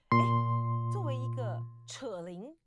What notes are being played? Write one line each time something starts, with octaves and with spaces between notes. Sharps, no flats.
A#2 C6